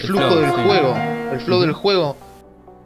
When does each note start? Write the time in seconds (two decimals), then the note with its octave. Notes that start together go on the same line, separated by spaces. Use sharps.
0.17 F4 C#5
0.42 F4 F5
0.58 F5
0.69 D#3 F#5
0.95 A#3 F5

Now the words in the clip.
flujo flow, del sí. juego. El flow del juego.